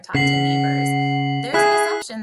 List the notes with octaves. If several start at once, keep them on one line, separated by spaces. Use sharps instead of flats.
C#3 F#5 B6 C7 F#7
E4 G#4 F#6 B6